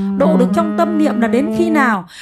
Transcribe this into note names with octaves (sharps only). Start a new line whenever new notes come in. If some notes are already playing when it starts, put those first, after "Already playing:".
Already playing: G3
F#3
G#3
A3